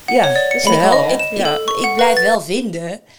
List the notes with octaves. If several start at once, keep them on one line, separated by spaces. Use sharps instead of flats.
F#5
C#5
D5
C#7
B5
D#5
E7
A4
C#6
F#5
B4
A6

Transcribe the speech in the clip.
Ja, dat is En de ik, hel. hoop, ik, ja. ik, ik blijf wel vinden